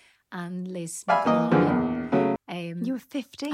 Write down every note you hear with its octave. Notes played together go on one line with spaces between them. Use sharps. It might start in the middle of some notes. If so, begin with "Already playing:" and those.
D5 E5 F5 G#5 B5
E3 A#3 D#5
F#2 D3 E3 F3 G#3
A#1 E2
C#3 F#3 A3